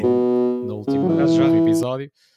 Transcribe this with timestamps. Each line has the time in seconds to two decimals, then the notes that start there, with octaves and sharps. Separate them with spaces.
0.03 B2
0.87 C#3
1.03 F#3
1.09 E3